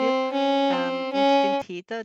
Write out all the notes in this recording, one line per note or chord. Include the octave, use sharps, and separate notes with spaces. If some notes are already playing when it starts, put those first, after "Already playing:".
Already playing: C4
C#4
C4
C#4